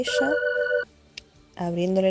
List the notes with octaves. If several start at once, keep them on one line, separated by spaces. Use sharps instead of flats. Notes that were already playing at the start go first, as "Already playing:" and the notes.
B4 D5 F#6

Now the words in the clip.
ella, abriéndole